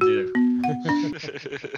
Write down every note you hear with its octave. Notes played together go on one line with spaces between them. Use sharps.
F#4
B3
F#5
D4